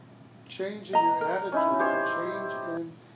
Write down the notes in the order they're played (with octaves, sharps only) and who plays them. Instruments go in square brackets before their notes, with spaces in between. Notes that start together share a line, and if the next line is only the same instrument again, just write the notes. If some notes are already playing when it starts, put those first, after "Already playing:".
[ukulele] D#5 A#5
A#4
[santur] C#4 D#4 E4
G4 C5 C#5